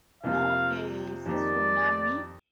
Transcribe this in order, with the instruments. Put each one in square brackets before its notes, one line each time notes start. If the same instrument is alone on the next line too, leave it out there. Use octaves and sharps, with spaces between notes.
[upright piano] F2 C3 F3 A#3 F4 [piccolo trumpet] F5
[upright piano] F2 D#3 A#3 D#4 G4 [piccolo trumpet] D5